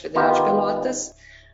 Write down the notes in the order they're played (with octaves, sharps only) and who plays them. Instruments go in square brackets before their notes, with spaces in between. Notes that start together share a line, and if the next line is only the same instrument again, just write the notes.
[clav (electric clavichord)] D#3 B3 F4 G4 A#4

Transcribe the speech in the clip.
Federal de Pelotas,